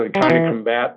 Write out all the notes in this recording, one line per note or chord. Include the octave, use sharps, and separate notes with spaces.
G3
D#4
E3